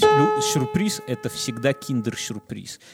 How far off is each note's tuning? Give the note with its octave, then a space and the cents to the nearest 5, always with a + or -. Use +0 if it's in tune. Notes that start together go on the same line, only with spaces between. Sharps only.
G#4 +45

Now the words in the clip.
сюрприз это всегда киндер-сюрприз.